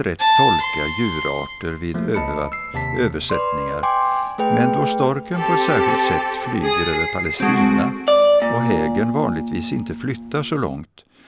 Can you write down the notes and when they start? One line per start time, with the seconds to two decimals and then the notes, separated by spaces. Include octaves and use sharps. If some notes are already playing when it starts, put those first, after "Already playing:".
0.20 A5
0.61 C6
1.94 F3 A3 A#3
2.14 C#2 D#5 A5 B5 C#7
2.52 E6 C7
2.74 D#2 C3 A5 B6
3.30 B4 D5 C6
3.83 G5 G#5 C6 D6
4.38 A3 G#4 B4 G5
5.35 C4 G4 A4
5.83 A6 C#7
6.61 G#4 D#6
6.95 C7
7.40 G#3 C4 F#4 A4 D7
8.08 D5
8.42 A#2